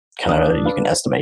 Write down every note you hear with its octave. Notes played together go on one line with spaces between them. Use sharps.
D2 D4 D#6
B4 F5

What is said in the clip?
kind of you can estimate.